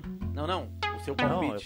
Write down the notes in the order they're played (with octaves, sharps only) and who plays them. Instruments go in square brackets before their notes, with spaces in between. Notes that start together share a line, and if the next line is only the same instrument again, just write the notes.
[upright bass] F#3
F2 A3
[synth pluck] G#4
C#2 B3